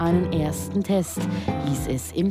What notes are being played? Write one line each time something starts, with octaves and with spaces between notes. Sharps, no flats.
F#2 D3 G4 B4
A2 F3 G3 D4 B4
D#2 D3 D#3 C4 F5 G5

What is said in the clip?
einen ersten Test, hieß es im